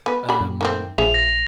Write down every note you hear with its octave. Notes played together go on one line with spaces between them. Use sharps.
B3 B4
G4 B5
F#2
D#3 A3 C4
A#1 F3 G#4 E5 F7
A#6